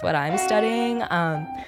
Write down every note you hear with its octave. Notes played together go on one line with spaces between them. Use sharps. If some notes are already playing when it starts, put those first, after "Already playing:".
Already playing: D#5
F#4 F5
F#5
G5